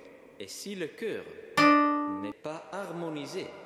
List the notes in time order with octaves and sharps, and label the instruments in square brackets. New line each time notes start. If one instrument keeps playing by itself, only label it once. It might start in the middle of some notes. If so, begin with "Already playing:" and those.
[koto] D4 D#5